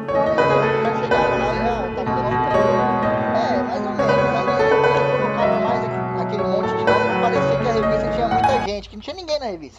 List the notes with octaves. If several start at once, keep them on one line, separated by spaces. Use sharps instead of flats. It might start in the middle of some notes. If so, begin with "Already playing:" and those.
Already playing: C#3 A3
C#5
E3 D#5
D#5
C#3 B4
G#4
A3 A4
B2
B2 B4
A3
A3
A3
B2
B2
D#5
G#3 C#5
B3
A2 D#5
B3
B3
G#3
C#3 C#5
B4
B3 C#5
B3 C#5
A4
C#3 B4
B4
C#3 C#5
G#3
D#5
F#3 E5
B2
F#3
F#3
F#3 C#5
A2 A4
A2 B4
F#3
C#3 C#5
A3
A3 D#5
E3
A2 F#5
G#5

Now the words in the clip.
porra nenhuma. O cara chegava Não, lá e era ah, tá no da nome ditadura, do... né, velho? É, mais ou menos. Ali ele, ele colocava mais aqui- aquele monte de nome pra parecer que a revista tinha muita gente, que não tinha ninguém na revista.